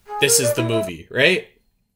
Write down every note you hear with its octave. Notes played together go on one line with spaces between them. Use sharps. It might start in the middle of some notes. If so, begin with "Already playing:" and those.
G#4
A#4
D5
E4
E5